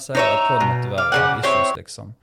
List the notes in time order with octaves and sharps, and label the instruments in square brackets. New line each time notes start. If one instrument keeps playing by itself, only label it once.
[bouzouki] D#4 C#5 E5 [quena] A#5
[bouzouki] B2
[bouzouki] F5 [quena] D6
[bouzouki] C#3 A#3 F#5
[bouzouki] C4 E4 C#5 [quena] C#6